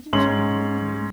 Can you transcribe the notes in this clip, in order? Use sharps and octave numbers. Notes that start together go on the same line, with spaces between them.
G#2 C#4 C6 F#7